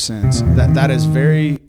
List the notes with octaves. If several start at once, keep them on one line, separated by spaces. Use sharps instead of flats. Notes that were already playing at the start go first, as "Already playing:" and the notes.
C3
A#2
E2
C3
D#3